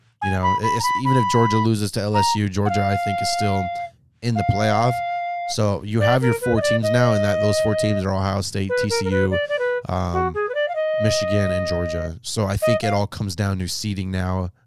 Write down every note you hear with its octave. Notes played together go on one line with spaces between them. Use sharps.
G#5
B5
B5
A#5
B5
B5
A#5
F#5
F5
F5
D5
A#4
B4
D#5
D5
D#5
B4
A#4
A#4
B4
D5
D5
B4
F#4
G#4
B4
D5
F5
D#5
D#5
F5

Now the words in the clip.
You know, even if Georgia loses to LSU, Georgia I think is still in the playoff. So you have your four teams now, and that those four teams are Ohio State, TCU, um, Michigan, and Georgia. So I think it all comes down to seeding now.